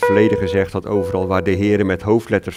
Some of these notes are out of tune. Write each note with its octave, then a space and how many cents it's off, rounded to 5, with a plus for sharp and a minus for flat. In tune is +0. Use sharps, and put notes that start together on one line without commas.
B4 -30
B4 +0